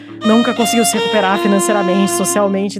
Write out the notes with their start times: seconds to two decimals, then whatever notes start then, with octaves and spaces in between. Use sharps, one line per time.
0.22 D#5
0.58 F5
0.96 A#4
1.33 F4